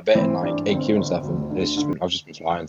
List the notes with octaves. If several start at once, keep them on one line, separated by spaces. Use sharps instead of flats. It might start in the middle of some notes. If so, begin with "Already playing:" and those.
E3 C4 E4
G2 D4
G1 C4
G1
D2
D3
D3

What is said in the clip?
a bit in like AQ and stuff, and it's just been I've just been flying